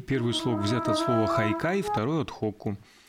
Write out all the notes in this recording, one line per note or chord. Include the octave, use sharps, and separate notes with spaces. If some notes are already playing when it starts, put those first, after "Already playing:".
D#4
E4
D#4
E4
D#4
E4
D#4
E4
D#4
E4
G#4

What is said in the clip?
Первый слог взят от слова «хайкай», второй– от «хоку».